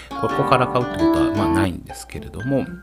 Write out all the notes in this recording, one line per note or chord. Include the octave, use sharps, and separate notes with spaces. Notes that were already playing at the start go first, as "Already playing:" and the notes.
C#4
D3 G3 B3
D4
E4
E4
D3 A3